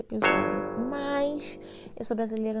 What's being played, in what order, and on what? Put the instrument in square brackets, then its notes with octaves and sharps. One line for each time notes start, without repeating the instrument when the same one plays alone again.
[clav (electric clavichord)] G1 G2 F#3 C5 C#5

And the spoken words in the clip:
episódio. Mas eu sou brasileira,